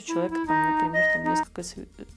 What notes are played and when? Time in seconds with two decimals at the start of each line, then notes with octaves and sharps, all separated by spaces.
0.08 E4
0.30 E4
0.47 D#4
0.93 D#5
1.24 D#4